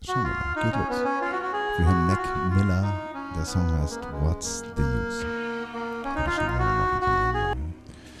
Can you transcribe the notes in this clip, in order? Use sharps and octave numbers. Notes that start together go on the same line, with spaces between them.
F#4
F4
D#4
C#4
B3
C#4
F4
F#4
F#4
G#4
F#4
F4
F#4
F4
D#4
C#4
B3
G#3
A#3
B3
G#3
A#3
A#3
A#3
C#4
D#4
F4
D#4
F4
F#4
F#4
G#4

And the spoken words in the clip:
Schauen wir mal. Geht los. Wir hören Mac Miller. Der Song heißt What's the Use? Wollte ich schon immer mal machen, so eine Ansage.